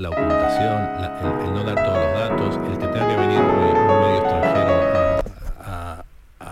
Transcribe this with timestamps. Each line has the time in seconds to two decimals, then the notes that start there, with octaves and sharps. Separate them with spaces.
0.12 D#5
0.17 C#3 G#3 D#4 E5
0.30 D#5
0.43 F#5
0.56 F#5
1.23 C#2 B2 G#3 D#4
1.77 E5
1.95 C#5
2.29 G#2 D#3 F#3 B3 E4
2.82 D#5
3.01 G#4
3.18 F#4
3.35 C#2 B2 F#3 C#4 E4 G#4
3.49 A4
3.62 A4
3.75 A4
3.89 C#5
4.25 F#5
4.42 C#2 C#3 E3 E5
4.55 D#5
4.68 C#5
4.82 D#5
4.95 D#5